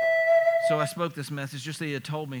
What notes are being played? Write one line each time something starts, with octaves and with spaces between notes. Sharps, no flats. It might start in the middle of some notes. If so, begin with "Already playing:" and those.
Already playing: E5